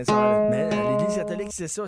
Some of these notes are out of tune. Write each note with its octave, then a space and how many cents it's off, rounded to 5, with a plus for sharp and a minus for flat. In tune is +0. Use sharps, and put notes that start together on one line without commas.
G#3 +30
G#3 +5